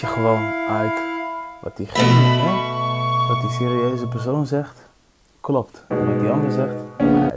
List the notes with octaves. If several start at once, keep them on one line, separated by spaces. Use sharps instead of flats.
E4 F5
B2 A3 E5 B5
C#6
G#2 B2 G#3
A#1 C#3 B3 C#4